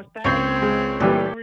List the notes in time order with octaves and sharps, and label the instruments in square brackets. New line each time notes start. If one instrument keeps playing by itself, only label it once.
[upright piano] C#2 G6 C7 [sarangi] C4 [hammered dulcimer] C#5
[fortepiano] G#3
[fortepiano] A#2 E3 G3 [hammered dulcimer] G4 A4